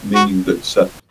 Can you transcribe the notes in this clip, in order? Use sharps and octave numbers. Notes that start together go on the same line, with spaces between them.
F#4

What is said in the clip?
meaning that uh,